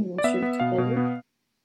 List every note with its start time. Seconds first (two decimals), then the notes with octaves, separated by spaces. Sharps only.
0.18 D5
0.24 B3 E5
0.42 B3
0.60 B2 F5
0.78 B2
0.97 B3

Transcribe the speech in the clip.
ils vont te suivre toute ta vie.